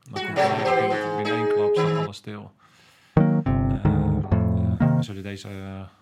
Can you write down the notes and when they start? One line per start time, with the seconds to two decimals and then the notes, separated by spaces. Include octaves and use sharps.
0.16 F#4
0.36 B2 F#3 A3
0.65 B3 G4 C5
0.90 G#2
1.25 D#4 G#4
1.76 D#3
3.17 D#3 F#3 A#3
3.46 G1 C3
3.85 D2 G#2 D#3
4.32 F2 A2
4.80 C3 D#3 A#3